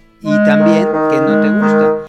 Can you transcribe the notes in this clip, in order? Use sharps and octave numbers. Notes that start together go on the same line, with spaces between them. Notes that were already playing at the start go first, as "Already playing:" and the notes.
G#3
D#3
D#3
G#3
D#3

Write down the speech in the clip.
y también qué no te gusta.